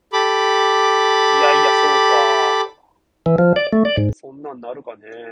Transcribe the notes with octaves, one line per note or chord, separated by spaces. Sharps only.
G4 A4 B5 D6
E3
F3
D5
A3
D5
G#2